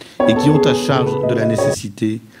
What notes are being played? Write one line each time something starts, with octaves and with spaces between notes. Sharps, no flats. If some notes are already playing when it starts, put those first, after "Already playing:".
B3 C#5
A4
B3 G#4
C#3 A4
B4
F#3 D#5
D#5
C#3 C#5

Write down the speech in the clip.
et qui ont à charge de la nécessité,